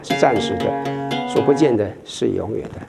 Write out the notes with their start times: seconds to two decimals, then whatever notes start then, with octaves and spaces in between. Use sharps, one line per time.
0.10 C#3 F5
0.36 A#3
0.60 C#3
0.85 C#3
1.11 B3 F5
1.36 C#3